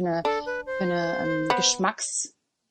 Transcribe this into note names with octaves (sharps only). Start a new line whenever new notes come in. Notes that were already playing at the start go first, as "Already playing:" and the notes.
D4 A4
B4
C5
B3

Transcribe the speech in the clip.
eine für eine ähm, Geschmacks